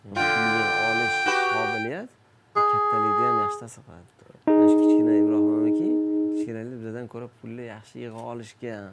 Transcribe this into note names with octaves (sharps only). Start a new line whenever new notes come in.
D3 F4 G5
F#4 G4 B4
G#4
D#4 G#4